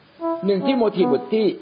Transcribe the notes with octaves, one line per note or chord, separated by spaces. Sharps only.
E4
C#4
B3